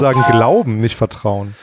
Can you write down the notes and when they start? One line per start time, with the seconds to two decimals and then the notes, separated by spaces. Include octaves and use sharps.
0.13 C6
0.16 G#5
0.19 F#6
0.22 F5